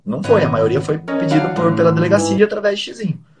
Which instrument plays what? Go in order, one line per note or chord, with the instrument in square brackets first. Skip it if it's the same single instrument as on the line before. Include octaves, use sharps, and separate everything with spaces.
[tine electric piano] G#1 [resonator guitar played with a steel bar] B3 C#5 D#5
[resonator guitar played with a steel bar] C#4 [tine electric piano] A#4 C#5 D#5
[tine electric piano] F#3 F#5 [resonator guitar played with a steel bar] G3 D4 F5
[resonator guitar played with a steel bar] F#2 D3 [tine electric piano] A2 A3
[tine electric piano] G#2 E3